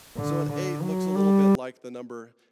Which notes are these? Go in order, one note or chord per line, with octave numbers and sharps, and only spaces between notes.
D3
D3
F#3
G3